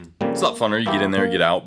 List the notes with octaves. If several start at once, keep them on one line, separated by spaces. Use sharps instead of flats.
F2 C#3 G3 A#3
E2 E3 A#3 E4 G4
A#3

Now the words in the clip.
It's a lot funner. You get in there, get out.